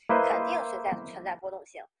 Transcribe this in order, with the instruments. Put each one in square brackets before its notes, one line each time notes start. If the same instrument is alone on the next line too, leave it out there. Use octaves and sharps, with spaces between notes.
[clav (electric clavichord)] A#3 E4 B4 C5 D#5